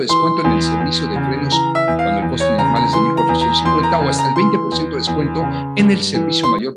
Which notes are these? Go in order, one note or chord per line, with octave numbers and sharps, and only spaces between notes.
E3 C6
E2
E2
C#3
E3 A#5
E5
E2
F5
E2
C#5
C#3 A#5
A#5
E3 C6
A#5
E2
A#5
E2 C6
A#5
C#3
A#5
E3 C6
E2
E2
C#3
G2
E3
C6